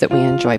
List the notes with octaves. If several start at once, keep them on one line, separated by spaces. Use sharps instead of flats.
F4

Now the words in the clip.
that we enjoy